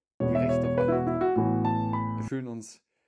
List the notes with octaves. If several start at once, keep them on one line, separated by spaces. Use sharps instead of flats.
E1 E2 B2 B3 C#5
E5
C#5
C#5
B4
E4
F#4
E4
F#4
A1 A2 E3 B3 F#4
A5
B5